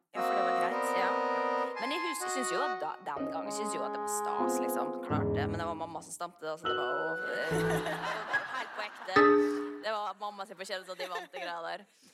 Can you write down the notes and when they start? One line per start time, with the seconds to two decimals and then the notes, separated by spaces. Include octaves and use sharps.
0.16 A#3 C4 F#4 D#5 E6
0.71 B3 C4 A#4 D5 D#5
1.76 G#5 A5 C6
2.21 F#4 D#5 F#5
3.16 C#4 D#5
3.46 G#3
4.39 B3 C4 F4
5.10 E2 G#2 C#3
6.64 F#4 B4 E6 F#6 F#7
7.51 G#1 E3 D#4 A4
8.34 G#6
9.16 D4 G#4 D#6 E6 A6 B6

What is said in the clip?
Ja, For det var greit? Ja. ja. Men jeg syns jo at da, den gangen synes jo at det var stas, liksom. Klart det. Men det var mamma som stamte, da, så det var jo eh, helt på ekte. Det var mamma sin fortjeneste at de vant det greia der.